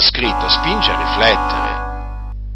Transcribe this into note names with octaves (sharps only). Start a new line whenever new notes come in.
B3 C#4 D4 G#5